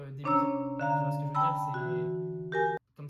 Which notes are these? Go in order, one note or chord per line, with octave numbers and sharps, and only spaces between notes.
C3 C#4 D4 C#5 A#5 E6
D3 F5 A#5
G5 A5 B5 E6
E3 F#4
G4 A#4 G#5